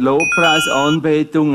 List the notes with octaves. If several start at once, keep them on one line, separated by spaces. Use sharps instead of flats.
D#7
F6
F#7
F7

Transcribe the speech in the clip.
Lobpreis, Anbetung